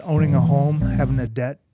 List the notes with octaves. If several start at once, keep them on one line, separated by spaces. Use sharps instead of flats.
G#2 E3 G3
A#1 A#2 G3 C4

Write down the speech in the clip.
owning a home, having a debt